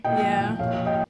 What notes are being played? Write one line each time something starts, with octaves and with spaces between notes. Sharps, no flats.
A#2 D#5 G5
F3
F3
A#2 C#5 F5
A#2
D#5 G5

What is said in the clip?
yeah